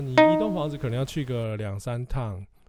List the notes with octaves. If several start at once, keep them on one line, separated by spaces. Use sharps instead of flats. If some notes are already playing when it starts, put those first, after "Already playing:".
D#4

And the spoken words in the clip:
你一栋房子可能要去个两三趟，